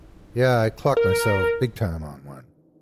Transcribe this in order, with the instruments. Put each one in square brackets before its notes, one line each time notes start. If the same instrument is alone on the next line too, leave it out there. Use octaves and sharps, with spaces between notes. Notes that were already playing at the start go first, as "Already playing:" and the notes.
[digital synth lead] A#4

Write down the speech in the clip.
Yeah, I clocked myself big time on one.